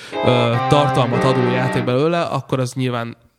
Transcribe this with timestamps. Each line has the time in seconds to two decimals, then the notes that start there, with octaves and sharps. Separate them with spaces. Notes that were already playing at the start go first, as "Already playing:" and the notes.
0.13 D4 E4 G#4 C5
0.53 C3 C5 F#5 G5
1.13 F#3 D4 D#4 G4 C5 D#5